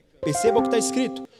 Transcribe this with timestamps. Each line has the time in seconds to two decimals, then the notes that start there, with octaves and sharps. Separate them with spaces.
0.23 C5
0.35 F5
0.46 G4
0.58 C4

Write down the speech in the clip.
Perceba o que está escrito: